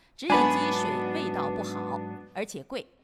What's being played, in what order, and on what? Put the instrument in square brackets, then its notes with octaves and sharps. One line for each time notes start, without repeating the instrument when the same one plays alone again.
[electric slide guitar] G#2 F#3 F#4 [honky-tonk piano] B3 D4 [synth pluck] G#5 B5